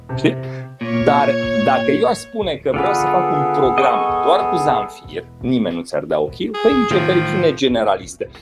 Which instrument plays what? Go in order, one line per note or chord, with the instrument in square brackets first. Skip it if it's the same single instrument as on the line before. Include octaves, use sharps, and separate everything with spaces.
[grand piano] C3
[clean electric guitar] A#2 [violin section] C#5
[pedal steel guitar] D3 F4 B4 [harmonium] B3 G#4 A4
[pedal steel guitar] D#5 C#6
[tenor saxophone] G#4
[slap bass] A2 D#3 [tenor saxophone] F3